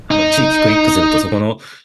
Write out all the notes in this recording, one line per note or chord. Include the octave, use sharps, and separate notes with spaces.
D#4